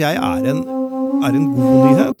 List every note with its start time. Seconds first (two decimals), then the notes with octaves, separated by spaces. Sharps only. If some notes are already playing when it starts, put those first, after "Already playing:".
0.13 C4
1.08 C#4
1.55 C4
1.95 C#4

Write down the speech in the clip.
jeg er en, er en god nyhet,